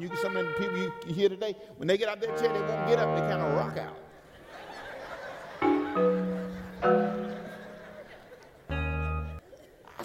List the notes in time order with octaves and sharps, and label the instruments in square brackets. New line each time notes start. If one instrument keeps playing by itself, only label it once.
[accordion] A#4
D#2 D#3
[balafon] D4 E4 F#4 G#4 G5 G#5
F#3 B4
F3 G#3 F#4 B4 D5 F5
[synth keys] D#2 C#4 D#6